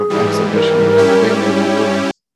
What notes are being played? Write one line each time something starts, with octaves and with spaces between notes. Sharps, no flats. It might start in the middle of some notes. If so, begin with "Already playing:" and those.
Already playing: G#4
G#2 E3 G3
A#4
G3 C#4 E4 G4
C#5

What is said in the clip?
of exhibition it was going to be. Maybe we were.